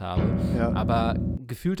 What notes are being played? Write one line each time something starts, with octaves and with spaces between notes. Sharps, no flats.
A#1 E2 F#3 G3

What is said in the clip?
habe. Ja. Aber gefühlt